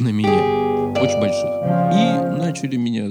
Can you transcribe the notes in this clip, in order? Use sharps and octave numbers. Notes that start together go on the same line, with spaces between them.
G1 G4 G#4
F2 D5
C#3 F3